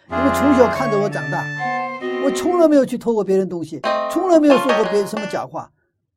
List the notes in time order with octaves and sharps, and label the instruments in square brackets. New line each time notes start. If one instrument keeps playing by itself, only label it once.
[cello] F2 C4 [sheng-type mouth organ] D4 F4 G#4 [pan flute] E5
[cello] D3 [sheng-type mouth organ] C#5 C#6
[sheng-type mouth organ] A5
[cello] B3 C5 [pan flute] F#5
[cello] B3 C4 [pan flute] F#4 [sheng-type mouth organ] D#5
[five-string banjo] A3 C4 D#5
C#4 F4 A4 A5
G4 A4 A#4 C#5 D#5
F#3 G#3
D4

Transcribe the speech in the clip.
你们从小看着我长大，我从来没有去偷过别人东西，从来没有说过别人什么假话。